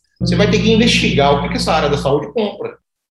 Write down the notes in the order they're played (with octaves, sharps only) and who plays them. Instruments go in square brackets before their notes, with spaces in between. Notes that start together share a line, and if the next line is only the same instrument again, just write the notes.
[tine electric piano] B1 F3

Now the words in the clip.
você vai ter que investigar o que essa área da saúde compra